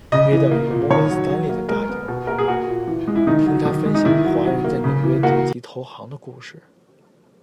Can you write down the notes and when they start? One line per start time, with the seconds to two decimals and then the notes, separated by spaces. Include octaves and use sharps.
0.12 C#3 D#5
0.32 E3
0.51 A#3
0.70 A#2
0.90 D#3 C#5
1.10 F#3
1.30 F#3
1.49 A#3
1.69 G#3 A#4
1.89 B3
2.08 B2
2.27 A#3 A#4
2.38 G#4
2.47 A#3 F#4
2.67 A#2
2.87 E3
3.07 G#3
3.16 E4
3.27 D#3 D#4
3.46 F#3
3.65 D#3
3.85 G#3
3.94 D#4
4.05 D#3 E4
4.25 F#3
4.45 F#3
4.64 A#3
4.84 C#3
5.03 E3
5.23 A#3 F#4